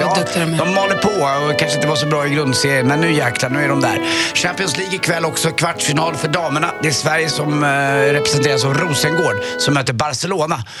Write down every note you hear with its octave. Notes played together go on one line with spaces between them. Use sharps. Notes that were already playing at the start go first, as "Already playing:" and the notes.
Already playing: G#2 F#3 B3 D5
E5
F#2 C#3 F#3 B3 D5
E5
E2 D3 G#3 B3 D5
F#2 E3 A3 C#5
B4
G#2 G#3 B3 A4
F#4
G#2 F#3 B3 E4
E2 C#3 E3 D4
A2 E3 A3 C#4
C#3 G#3 B3
E4
A2 E3 G#3 F#4
F#4
G#2 F#3 B3
G#4
B2 G#3 B3 A4
F#2 D3 F#3 B3 B4
A2 G#3 B3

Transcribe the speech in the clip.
Ja, Ja, de de maler på och kanske inte var så bra i grundserien men nu jäklar, nu är de där. Champions League ikväll också, kvartsfinal för damerna. Det är Sverige som representeras av Rosengård som möter Barcelona